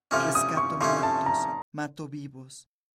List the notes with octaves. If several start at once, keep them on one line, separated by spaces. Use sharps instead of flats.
C3 F3 A3 C#4 F6
D#6
C#6
C3 F3 A3 C#4 C6
A5
A#5